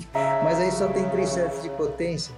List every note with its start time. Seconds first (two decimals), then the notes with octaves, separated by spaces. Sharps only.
0.15 C#3 E5 A#5